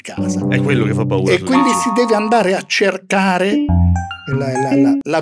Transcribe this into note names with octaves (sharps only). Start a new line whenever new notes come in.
G2 F#3
G2 C3
F5 A5 A#5 C#6 D#6
D4
F2
G5
F6
B2
G#5
C#4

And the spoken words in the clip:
casa. È quello che fa paura. E quindi dici. si deve andare a cercare la, la- la- la